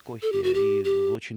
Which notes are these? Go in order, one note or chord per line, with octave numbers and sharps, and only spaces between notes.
A4
G4
F#4
G4
G4